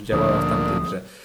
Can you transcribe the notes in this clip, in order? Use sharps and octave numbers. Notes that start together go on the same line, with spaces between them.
D2 A#2 D3 F3 D#6